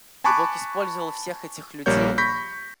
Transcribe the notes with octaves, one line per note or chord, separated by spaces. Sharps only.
G#5 A5 B5 C#6 D6 F#6
A#1 G3 A#3 C#5 G6
B5 C#6 G6 A#6 B6